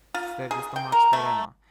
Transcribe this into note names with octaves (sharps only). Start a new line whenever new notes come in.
F4
G#4
G5
A#4
A3